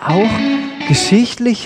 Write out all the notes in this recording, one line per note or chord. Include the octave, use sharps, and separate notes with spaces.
D4
A3
C#4
D4
F#4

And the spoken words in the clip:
auch geschichtlich,